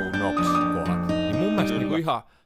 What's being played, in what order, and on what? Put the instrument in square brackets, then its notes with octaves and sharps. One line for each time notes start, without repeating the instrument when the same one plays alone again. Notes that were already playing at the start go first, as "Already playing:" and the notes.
Already playing: [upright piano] G6
[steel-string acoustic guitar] D4 [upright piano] G6
[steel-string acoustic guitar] F2 [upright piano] D#6
[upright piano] D6
D#6
[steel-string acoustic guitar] F2
F2
D#4
D#4
G3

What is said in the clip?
who knocks kohdat. Niin mun mielestä niin kuin ihan,